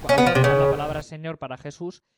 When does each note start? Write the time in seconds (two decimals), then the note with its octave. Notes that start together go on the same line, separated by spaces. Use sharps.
0.09 C#4
0.18 B3
0.26 F3
0.35 C3
0.44 C#3